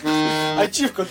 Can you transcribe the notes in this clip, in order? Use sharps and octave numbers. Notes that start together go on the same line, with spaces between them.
D#3